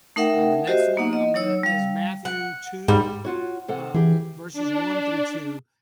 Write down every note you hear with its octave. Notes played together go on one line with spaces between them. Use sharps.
A3 D#4 A#4 E5 F#5 G5
F#4 G4 C5 D#5 E5
A#3 B3 D#4 F#5
D#5
F#3 D#4 C#5 E6
G3 F5
F#5
G#2 G3
F4 F#4 C#5
C3 A4 F#5
E3 G4 G#4
D4